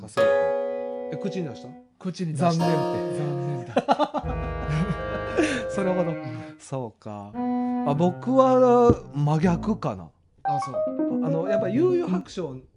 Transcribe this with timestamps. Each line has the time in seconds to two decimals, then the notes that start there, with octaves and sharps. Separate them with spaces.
0.17 B3 C#4 G#4 B4
2.59 F3 A#3 C#4 D#4
4.23 A1 D#2 E3 G#3 A#3 B4
4.96 G#2 C5
5.72 D#3
7.34 B3
7.94 C3
9.41 A1
10.45 G5
10.62 C#6
10.74 D#5
10.87 C4
10.99 D#4
11.10 B3
11.27 C#4
11.46 E5
11.59 C3
11.75 C3
11.89 C4
12.07 F#3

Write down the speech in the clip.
かそうか。え、口に出した？口に出した。残念って。残念だ、それほど？うん。そうか。あ僕は真逆かな。あそああの、やっぱ悠々白書、